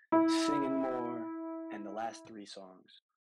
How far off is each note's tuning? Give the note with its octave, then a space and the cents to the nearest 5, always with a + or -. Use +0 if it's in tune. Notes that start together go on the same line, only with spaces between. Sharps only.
E4 -20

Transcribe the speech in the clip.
singing more. And the last three songs